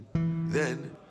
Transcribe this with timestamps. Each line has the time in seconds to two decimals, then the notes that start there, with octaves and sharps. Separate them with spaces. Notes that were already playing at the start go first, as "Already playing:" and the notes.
0.15 E3